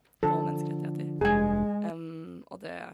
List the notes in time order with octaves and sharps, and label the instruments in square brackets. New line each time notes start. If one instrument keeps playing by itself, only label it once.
[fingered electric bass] D3 F3 [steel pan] A4
[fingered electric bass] F1 G2 [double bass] G#3 [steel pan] G#4 G#5